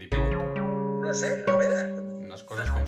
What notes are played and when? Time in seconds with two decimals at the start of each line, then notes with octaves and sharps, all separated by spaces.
0.12 A1 C#3
0.31 F3
0.56 G3
1.47 G3 C#5
2.66 C#2